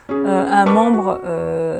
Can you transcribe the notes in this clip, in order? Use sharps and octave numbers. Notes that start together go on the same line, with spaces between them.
C#4 G#4
A#4 B4 A5 C#6 D6
F#4